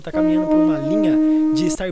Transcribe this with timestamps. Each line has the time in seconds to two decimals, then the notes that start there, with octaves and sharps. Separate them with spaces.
0.14 D#4
0.48 D#4
0.82 D#4